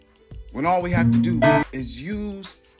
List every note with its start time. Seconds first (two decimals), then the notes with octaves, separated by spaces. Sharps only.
0.93 A#2 A#3
1.42 D3 D#4 E5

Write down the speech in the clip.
when all we have to do is use